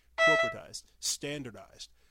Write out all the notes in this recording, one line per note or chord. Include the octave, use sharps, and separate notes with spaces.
E5